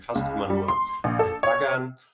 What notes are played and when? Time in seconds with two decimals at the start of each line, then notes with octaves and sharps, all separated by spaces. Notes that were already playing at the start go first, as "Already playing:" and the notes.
0.15 C#2
0.50 G3
0.68 C6
1.04 A#1
1.19 A4
1.43 C#5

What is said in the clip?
fast immer nur äh, baggern.